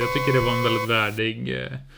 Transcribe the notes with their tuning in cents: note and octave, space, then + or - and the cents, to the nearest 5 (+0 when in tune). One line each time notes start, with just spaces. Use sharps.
B4 +40 C#6 +0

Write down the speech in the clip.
Jag tycker det var en väldigt värdig